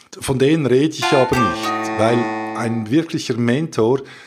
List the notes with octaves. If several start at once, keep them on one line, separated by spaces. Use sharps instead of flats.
F4 F#4 A5
A2 G4 A4 C5
D#4 F#4